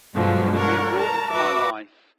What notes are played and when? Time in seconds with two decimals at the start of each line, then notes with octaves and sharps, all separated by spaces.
0.14 G2 B2 D3 F3 F#3 G#3
0.56 D4 A#4 C#5 F#5
0.97 A5 A#5
1.31 F#4 B4 E5 D6